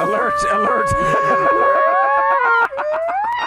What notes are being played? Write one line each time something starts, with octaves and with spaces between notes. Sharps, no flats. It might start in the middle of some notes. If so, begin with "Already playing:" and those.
Already playing: C#5
D5
C#5
B4
A#4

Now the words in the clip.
alert! Alert!